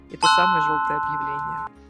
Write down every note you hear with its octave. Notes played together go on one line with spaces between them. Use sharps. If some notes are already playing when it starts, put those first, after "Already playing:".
A5 C6 E6 F#6